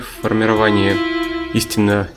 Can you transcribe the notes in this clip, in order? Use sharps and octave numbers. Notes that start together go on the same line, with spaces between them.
E4 F4